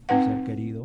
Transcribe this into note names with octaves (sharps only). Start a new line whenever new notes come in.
C4 D#4 B4 F#5